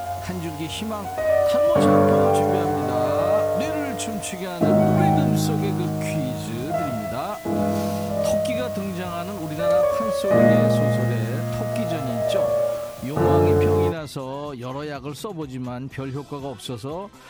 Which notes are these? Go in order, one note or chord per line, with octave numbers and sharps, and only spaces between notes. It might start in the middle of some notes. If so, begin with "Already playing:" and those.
Already playing: F#2 F5
F#5
D#5
D5
D5
G2 D3 G3 C#5
D5
G5
F#5
F#5
D#5
D5
D#5
G#2 D#3 F#3 E5
F#5
G5
F5
E5
G2 E3 G#3
D5
D#5
D5
C#5
D5
A#2 F3 G#3 D#5
E5
E5
D#5
D5
C#5
D5
F#2 D3 F3